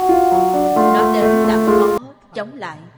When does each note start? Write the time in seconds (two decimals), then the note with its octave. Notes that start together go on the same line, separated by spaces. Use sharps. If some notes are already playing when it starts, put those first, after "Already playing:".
Already playing: F#4
0.09 F4
0.32 F#3
0.54 D4
0.76 A3 F4
0.99 A3
1.22 A3
1.44 A3
1.67 G#3 F4